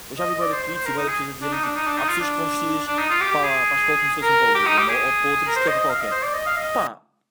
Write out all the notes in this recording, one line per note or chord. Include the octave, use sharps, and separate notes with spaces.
D#5
D#5
D5
C5
C5
C5
A#4
D#4
G#4
D4
D#4
D4
D#4
D4
D#4
F4
D4
D4
D#4
F4
G4
G4
G#4
A#4
G4
D#4
G4
G#4
A#4
C5
D#5
D#5
F5
D#5
C5
D5
D#5
F5
D#5